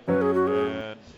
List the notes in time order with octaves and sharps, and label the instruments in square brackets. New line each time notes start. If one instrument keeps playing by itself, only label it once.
[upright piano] F#2 F#3 C#4 [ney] B4
[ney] G#4
F#4
G#4